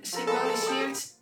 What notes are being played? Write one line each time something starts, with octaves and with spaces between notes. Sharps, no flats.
F3 A4 A#4
G#3 A#3 A4 B5
G4 D#6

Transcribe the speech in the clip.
symboliseert